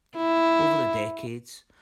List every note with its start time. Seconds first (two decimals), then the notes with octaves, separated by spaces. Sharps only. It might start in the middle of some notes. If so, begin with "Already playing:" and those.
0.16 E4